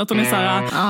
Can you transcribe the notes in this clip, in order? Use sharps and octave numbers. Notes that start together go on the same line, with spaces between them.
B2